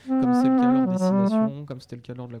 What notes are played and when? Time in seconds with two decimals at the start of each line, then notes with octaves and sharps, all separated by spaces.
0.07 C4
0.25 B3
0.42 C4
0.59 B3
0.72 C4
0.86 F#3
0.98 F#3
1.12 G3
1.29 A3